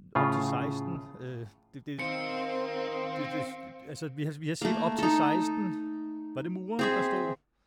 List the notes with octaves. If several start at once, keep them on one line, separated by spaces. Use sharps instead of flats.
A2 C#3 F4
D#3 C4 A#4 D#5 F5 C#7
A3 A#3
D#4 A4
C4 G#4 E5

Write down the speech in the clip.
op til 16, øh, det, det, det, det, altså, vi har, vi har set op til 16, var det murer, der stod?